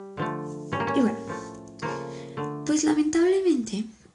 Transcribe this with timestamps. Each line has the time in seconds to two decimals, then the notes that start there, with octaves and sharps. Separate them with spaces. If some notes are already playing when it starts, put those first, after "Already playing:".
Already playing: G3
0.17 D3 F3 A3
0.72 A2 G3 C#4
0.80 A#3
0.87 C#4
1.27 A2 F3 A3
1.82 C#3 F3 A3 A#3
2.37 D3 A3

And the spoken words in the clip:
Y bueno, pues lamentablemente